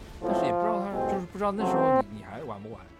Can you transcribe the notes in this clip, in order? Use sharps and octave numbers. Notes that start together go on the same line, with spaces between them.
B1 A2 F3 F#3 A3 C4 F4
C2 B2 G#3 C4
C#2 C#3 F#3 A3 C4